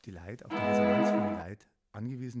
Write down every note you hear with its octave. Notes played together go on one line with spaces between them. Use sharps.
G#3 B3 E4